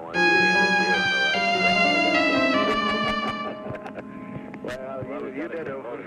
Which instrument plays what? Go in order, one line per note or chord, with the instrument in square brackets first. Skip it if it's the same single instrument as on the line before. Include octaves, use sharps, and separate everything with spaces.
[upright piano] F3 [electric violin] G#5
[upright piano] F#3
G3
[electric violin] G5
[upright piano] G3 [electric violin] F5
[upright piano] F#3
G#3
D4
E4
D#4
[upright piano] C#4 [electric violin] E5
[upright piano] C4
[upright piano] G#3 [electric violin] D5
[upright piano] A3
G#3
A3